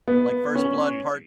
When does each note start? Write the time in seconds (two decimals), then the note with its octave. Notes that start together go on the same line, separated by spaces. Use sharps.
0.08 B3
0.55 C#4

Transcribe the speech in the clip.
Like First Call Blood Part